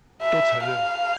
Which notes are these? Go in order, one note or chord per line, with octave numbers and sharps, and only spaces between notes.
E5
F5